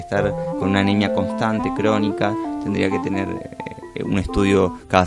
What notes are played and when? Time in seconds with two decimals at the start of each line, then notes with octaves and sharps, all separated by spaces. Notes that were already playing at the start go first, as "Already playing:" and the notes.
Already playing: F5
0.15 D3 C5
0.31 E3
0.38 C5
0.45 E3
0.53 D4
0.61 C4 G4
0.76 B3
0.84 G5
0.92 A3
1.07 C5
1.30 B5
1.53 E5
1.58 B3
1.64 C4
1.76 D4 B5
1.87 C4
1.99 D4 A4
2.11 F4
2.21 E4 E5
2.44 D4 F5
2.68 G4
2.91 C4 A5
3.03 D4
3.14 E4 F5
3.25 E4
3.37 E5
3.60 A5
3.82 F4
4.05 F4
4.28 C4 A4
4.44 C4
4.51 A4
4.59 B3